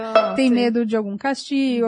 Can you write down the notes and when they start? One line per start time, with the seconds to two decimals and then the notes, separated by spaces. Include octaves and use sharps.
0.15 E5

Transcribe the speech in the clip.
reação, tem assim. medo de algum castigo, Uhum.